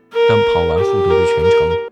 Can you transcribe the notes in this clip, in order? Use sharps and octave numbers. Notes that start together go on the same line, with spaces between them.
A#4
G4
A#4
A#4